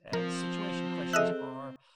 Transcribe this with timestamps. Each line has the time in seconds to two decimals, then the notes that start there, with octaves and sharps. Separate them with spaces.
0.13 F3 C4 A#4
1.13 G#4 A4 D#5 E5 E6 F#6